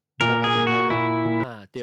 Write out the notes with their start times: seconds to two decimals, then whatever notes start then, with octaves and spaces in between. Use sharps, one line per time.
0.21 A#2 A#4
0.44 G#4
0.55 A#3
0.67 F#4
0.90 A#2 E4
1.25 A#2